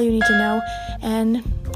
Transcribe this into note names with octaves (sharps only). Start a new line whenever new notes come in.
F5 G#6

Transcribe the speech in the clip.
you need to know. And